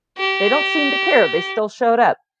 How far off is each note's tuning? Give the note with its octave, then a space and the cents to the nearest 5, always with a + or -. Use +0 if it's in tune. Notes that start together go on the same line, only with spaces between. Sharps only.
G4 -25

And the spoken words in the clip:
They don't seem to care. They still showed up.